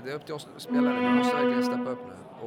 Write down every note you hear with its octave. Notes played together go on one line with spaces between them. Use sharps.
B3